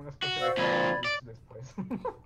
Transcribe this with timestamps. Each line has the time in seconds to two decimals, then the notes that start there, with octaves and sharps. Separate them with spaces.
0.23 F#4
0.39 C5 D5 F5 E6
0.57 F2 A#2 D5 B5 G#6
1.05 D5